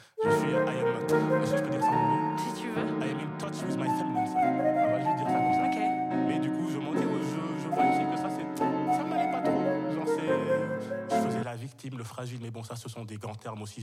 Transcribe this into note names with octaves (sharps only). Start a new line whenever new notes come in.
A4
D#2 D#3 F#3 A3 A#4
C5
A#4
D#2 D#3 F#3 A3 A#4
C5
C#5
A5
D#2 D#3 F#3 A3 A#5
D#2 D#3 F#3 A3
C3 F#3 C4 D#4
A5
F#5
F#5
C3 F#3 C4 D#4 F5
C#5
D#5
F5
D#5
A5
C3 F#3 C4 D#4 F#5
C3 F#3 C4 D#4
C#3 F#3 C4 D#4 A4
F5
C#3 F#3 C4 D#4 A4 F#5
C#3 F#3 C4 D#4 A4 A5
F#5
F5
F#5
F5
C#3 F#3 C4 D#4 A4 D#5
C#5
A#4
A2 F#3 A3 C4 C5
C5
C5
C#5
A2 F#3 A3 C4 F5